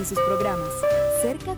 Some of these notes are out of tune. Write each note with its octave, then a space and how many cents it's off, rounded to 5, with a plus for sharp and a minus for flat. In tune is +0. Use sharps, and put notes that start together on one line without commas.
C5 +0 D6 +40
D5 +0 D6 +0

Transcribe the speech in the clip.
y sus programas, cerca